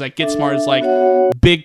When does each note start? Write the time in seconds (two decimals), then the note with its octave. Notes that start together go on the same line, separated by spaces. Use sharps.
0.20 D4 A4 E5
0.81 B3 F#4 C#5 F#5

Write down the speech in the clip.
like Get Smart is like big